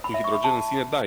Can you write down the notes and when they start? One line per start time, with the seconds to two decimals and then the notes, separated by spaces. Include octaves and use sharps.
0.04 B5
0.14 E5
0.24 C#6
0.34 B5
0.44 A5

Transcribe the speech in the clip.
cu hidrogen în sine, da,